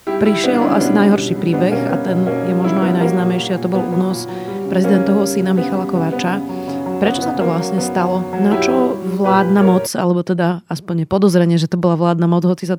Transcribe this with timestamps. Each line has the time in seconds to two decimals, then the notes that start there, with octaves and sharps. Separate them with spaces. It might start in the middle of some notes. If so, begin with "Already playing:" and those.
0.07 G3 E4 G4
0.24 G3 E4 G4
0.43 G3 B3 D4
0.55 D4
0.61 G3 C#4 E4
0.80 B2 B3 D4
0.98 G3
1.17 B2
1.36 G3
1.53 B2 B3 D4
1.71 B2 A#3 C#4
1.90 G3 B3
2.09 B2
2.26 B2 A#3 C#4
2.46 G3
2.64 G3 C#4 E4
2.82 G3 B3
3.00 F#3 A#3
3.18 A#2
3.38 A#2
3.56 A#2
3.73 A#2 B3
3.92 F#3 B3
4.11 A#2
4.29 F#3
4.48 G3
4.65 C#3
4.84 G3 A#3 C#4
5.03 G3
5.21 G3
5.39 C#3
5.57 C#3 B3
5.76 G3
5.95 C#3 B3
6.12 C#3 B3
6.31 C#3
6.49 F#3
6.68 C#3
6.86 F#3
7.04 C#3 B3
7.22 C#3 B3
7.41 F#3 A#3
7.60 F#3
7.78 F#3 B3
7.96 F#3
8.15 F#3
8.33 F#3
8.51 F#3 E4 G4
8.70 F#3
8.89 G3
9.06 G3
9.24 A#2 G4 B4
9.43 A#2
9.61 A#2 A#4 C#5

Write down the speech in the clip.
prišiel asi najhorší príbeh a ten je možno aj najznámejší a to bol únos prezidentovho syna Michala Kováča. Prečo sa to vlastne stalo? Na čo vládna moc, alebo teda aspoň podozrenie, že to bola vládna moc, hoci sa